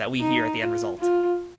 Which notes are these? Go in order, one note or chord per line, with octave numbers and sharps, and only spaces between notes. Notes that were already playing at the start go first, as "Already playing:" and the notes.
D#4
F4
F4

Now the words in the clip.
that we hear at the end result?